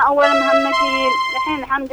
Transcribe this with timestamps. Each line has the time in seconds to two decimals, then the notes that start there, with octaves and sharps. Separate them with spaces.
0.22 E5
0.72 C6